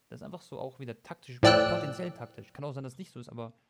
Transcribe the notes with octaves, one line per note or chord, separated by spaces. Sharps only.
A2 F3 D5 G5 E6 F#6